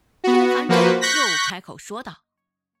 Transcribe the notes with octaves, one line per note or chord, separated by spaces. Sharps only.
B3 F#4
F3 A#3 F#4 B4 C5
C#6 F#6 G6 A#6 B6